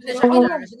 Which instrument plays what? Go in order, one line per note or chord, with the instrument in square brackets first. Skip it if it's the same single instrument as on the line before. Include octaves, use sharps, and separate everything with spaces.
[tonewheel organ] B3